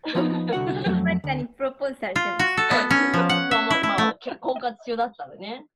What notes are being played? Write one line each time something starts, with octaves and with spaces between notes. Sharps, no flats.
F3 B3 D#4
C2 D3 F#4 F#5
F2 F#3 A3
D2
F4
F#4
A4
B3
C#4
F3
F#5
E5
E4
E4
A3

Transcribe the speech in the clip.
確かにプロポーズされてます。そうそうそう。そう思まあまだ婚活中だったらね。